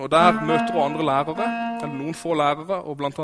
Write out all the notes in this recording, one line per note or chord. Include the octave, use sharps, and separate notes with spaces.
A3
A#3
A#3